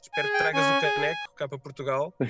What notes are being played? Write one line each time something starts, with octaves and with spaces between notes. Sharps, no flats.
G#5
G#4
G5
C#4 G#5
G#4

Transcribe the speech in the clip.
Espero que tragas o caneco cá para Portugal.